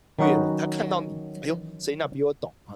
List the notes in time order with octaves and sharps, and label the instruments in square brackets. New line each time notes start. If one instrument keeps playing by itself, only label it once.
[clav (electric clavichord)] D#3 F#3 C#4 D#4 F#4 B4